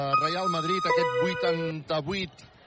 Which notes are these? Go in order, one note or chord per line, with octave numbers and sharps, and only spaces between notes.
D#6
B4